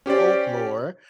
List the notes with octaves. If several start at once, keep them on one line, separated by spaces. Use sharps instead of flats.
C#4 G4 C5 D5